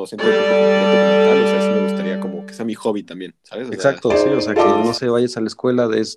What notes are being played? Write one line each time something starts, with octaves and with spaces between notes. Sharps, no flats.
G3 A4 D5
D#4 G#4 C5 D5
F4 A4 D5 D#5 A5 D6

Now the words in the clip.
docente de tiempo completo como tal, o sea, sí me gustaría como que sea mi hobby también, ¿sabes? O sea, Exacto, sí, o sea que no es- se vayas a la escuela, des